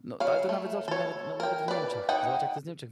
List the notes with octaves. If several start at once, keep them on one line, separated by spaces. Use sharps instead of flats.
F#3 F5
A3
A4 C#5
A#4 G5
B4 D5
D#4 F#5 G5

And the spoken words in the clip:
No, ale to nawet, zobacz, my nawet, no, nawet w Niemczech. Zobacz, jak to jest w Niemczech.